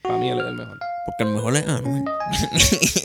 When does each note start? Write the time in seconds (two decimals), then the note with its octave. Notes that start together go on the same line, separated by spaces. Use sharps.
0.05 F#4
0.40 F6
0.81 F5
1.22 C5
1.39 B4
1.85 C#4
2.07 D#5
2.20 G#5
2.60 C#5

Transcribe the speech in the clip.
Para mí él es el mejor. Porque el mejor es Anuel.